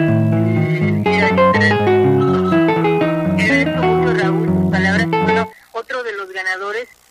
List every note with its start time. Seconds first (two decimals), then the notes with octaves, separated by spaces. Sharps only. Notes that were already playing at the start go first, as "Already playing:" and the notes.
Already playing: D#3 E4
0.08 A2
0.32 E3
0.56 D#3
0.81 G#2
1.06 F#2 G#4
1.22 A4
1.30 F#2
1.38 C5
1.54 G#2 A4
1.71 G#4
1.79 G#2
1.87 F#4
2.04 C#3
2.28 F#2
2.51 E3 E4
2.68 A4
2.76 E3
2.84 G#4
3.01 E3 D#4
3.25 F#2
3.49 E2 C#4
3.66 D#4
3.74 E2
3.83 F#4
3.98 E3
4.22 E3
4.48 F#2
4.72 F#2
4.96 E3
5.13 A4
5.21 F#2
5.28 A4